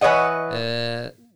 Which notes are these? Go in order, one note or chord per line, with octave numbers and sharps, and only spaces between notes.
E3 B4 C#5 D#5 F#5